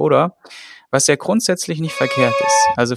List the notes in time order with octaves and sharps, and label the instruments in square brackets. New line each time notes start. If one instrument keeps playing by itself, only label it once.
[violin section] C#5 C#6 D#6
[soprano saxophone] A5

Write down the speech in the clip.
oder, was ja grundsätzlich nicht verkehrt ist. Also